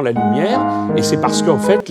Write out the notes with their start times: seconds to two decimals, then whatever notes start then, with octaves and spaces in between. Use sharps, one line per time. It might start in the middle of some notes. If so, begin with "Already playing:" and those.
0.16 G#3 F#5
0.52 G#2 F5
0.89 D#3
1.27 G#3
1.64 B4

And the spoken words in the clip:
la lumière, et c'est parce qu'en fait